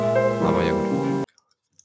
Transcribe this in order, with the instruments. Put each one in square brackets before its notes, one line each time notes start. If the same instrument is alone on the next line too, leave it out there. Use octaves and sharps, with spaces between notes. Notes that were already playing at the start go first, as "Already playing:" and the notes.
Already playing: [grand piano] A#2 G#3 E5
C5
E3 G3 A#3
C#3 E3 G3